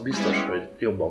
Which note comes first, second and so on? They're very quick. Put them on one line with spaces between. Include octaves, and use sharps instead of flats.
G3 G#3 E4 B3 C#4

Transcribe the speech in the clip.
biztos, hogy jobban